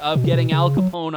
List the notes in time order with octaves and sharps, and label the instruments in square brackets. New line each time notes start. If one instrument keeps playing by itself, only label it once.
[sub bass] B2
C3
B2
C#3
F#3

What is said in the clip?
of getting Al Capone